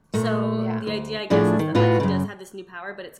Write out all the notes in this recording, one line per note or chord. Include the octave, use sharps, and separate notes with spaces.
A#2 A3
D2
A2 F3 A3 D4 G#4 D5
D#3
A2 F4 F#4 B4
F#2 C#3